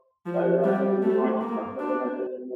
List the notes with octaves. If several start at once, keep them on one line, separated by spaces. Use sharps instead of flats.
F3
G3
A3
A#3
D4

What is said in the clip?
لا إله إلا الله وحده لا شريك